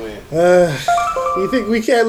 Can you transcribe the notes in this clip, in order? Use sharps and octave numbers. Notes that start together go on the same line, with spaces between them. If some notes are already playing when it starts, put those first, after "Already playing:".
F5
D6
E6
C5
D6